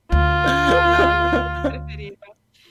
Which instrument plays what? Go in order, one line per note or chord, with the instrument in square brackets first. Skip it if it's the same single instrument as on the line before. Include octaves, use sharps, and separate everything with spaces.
[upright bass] D2 [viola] F4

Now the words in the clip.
Lol, preferito.